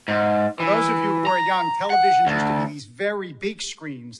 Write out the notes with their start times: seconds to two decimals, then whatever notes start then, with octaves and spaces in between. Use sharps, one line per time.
0.08 G#2
0.60 E3
1.27 A#5
1.90 F#5
2.27 D2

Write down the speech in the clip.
For those of you who are young, televisions used to be these very big screens